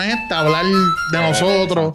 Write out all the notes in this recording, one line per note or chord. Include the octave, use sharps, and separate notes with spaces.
A5
F6
C6
E6
F6
C5
F#5
C#5